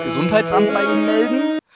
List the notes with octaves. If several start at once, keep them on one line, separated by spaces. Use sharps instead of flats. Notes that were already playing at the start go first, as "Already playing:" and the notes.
Already playing: E3
G#3
C#4
D#4
D#4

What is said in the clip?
Gesundheitsamt bei Ihnen melden.